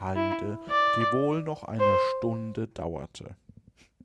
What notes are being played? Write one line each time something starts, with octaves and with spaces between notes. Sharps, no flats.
E4
D5
C5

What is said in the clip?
Heide, die wohl noch eine Stunde dauerte.